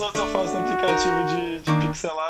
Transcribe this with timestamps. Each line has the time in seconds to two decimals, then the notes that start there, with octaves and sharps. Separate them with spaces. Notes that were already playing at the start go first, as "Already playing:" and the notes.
0.15 A3 D4
0.47 F#4
0.88 D#4 A#4
1.67 D#3 A#3 D4